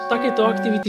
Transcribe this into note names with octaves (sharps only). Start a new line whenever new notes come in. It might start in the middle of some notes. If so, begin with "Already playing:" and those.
Already playing: F#4 C#5 G5
B3
G3